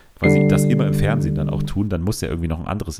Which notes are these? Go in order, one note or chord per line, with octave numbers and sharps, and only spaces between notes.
D3 G3 C7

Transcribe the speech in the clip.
quasi das immer im Fernsehen dann auch tun, dann muss ja irgendwie noch ein anderes